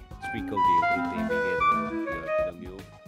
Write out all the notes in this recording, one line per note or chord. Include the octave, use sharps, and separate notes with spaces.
G5
C#4
B5
F5
C4
A3
B4
D6
A3
E4
C#5
D#5